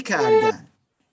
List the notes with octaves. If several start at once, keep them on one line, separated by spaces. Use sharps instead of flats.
A4